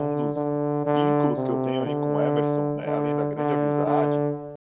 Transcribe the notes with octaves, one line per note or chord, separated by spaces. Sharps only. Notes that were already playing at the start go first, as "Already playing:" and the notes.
Already playing: D3
D3
D3
C3
D3
D3
D3
D3